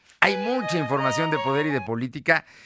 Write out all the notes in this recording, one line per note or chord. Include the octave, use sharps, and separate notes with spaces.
B4 G#5
D#5
G#5
D#5 A#5
C#5
G#5